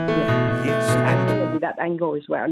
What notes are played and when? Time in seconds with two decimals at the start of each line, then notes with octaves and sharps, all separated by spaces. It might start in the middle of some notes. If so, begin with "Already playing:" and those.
Already playing: E3
0.08 A3
0.28 B2
0.48 B2
0.68 A3
0.88 B2
1.09 F#3
1.28 D#4